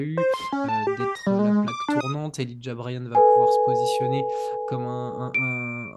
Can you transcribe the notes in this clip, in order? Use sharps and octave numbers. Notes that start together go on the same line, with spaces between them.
C5
C6
C#4
A5
G4
G4
A#6
G3
G#3
D6
D4
D#6
A4 B4 G#5
D7